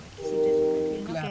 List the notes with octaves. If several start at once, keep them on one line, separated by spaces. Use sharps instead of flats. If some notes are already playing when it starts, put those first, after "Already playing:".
F2 D#3 G4 A#4